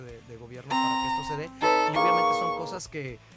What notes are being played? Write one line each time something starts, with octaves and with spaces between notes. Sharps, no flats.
C4 A#5
D#4 A4 B4 C#5
A#3 G#4 C#6